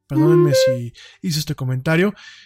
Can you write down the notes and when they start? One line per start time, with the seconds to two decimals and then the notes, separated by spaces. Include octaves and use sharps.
0.16 D#4
0.25 F4
0.52 C5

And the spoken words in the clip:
perdónenme si hice este comentario,